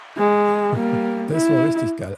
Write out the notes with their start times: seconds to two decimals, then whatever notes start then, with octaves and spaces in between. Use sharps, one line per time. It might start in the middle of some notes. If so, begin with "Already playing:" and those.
0.17 G#3
0.74 G3 A#3
1.31 E4